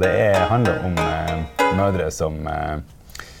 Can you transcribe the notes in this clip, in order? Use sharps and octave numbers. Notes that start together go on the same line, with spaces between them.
D#3
G#3 D#4 G#4
D#3
G#3 D#4 G#4
A#3
C#4 G#4 B4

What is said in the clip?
Det er, handler om eh, mødre som eh,